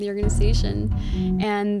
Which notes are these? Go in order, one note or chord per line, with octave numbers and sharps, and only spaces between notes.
D#1
G2
D3
F#3